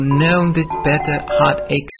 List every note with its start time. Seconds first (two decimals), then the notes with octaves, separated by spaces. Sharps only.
0.11 C#4 F#4 A4 B5
0.70 C#4 F#4 A4 A5
0.85 G5
1.00 F#5
1.29 F#4 B4 D5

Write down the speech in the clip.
known this better heartache